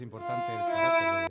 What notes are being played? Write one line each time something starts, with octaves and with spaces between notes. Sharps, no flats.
F4
E4